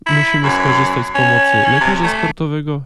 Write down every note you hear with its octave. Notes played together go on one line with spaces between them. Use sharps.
E4
F#2
C#4
C3
A3